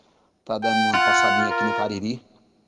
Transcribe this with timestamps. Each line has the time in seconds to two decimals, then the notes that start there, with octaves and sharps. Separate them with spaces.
0.63 G5
0.94 F4 F#5
1.50 A#4